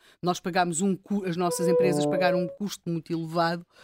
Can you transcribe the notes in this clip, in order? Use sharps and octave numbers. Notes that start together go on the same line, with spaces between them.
B4
D3
C#5